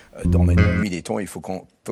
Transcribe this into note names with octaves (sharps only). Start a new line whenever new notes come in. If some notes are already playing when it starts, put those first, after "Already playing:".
F2
G#2